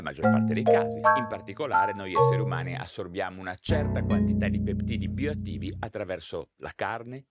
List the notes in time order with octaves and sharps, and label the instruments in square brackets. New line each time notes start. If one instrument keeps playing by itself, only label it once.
[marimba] A2 A3 C5 F#5 F6
A#4 C5 D#5 F5
D#5 A5 C#6 E6 G6 G#6
A5 E6 F6
C3 A#4 C#5 A5 C#6
[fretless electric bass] B1 F#2 A3
[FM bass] G#3